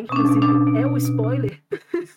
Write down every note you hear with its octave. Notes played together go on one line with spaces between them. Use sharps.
B2 C#4
D4
B2
D4
B2
B2
B2
B2
B2